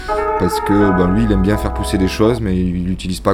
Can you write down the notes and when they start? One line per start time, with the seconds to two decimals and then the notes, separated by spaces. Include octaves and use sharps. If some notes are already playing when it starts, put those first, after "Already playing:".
Already playing: F#4
0.08 G#3 D#4 G#4
0.18 A4
0.28 G#4
0.37 A4
0.47 G#4
0.57 A4
0.66 G#4
0.79 G#3 B3 E4 F#5
1.52 G#3 B3 E4
2.22 A3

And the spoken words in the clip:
Parce que ben, lui, il aime bien faire pousser des choses, mais il n'utilise pas